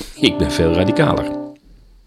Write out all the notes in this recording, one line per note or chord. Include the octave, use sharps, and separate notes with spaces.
C3 D4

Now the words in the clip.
ik ben veel radicaler.